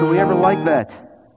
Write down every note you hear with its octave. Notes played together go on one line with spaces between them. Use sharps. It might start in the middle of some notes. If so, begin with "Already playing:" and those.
Already playing: D#3 A#4
G3 A#3 D#4 G5
D#3 G#5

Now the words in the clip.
Are we ever like that?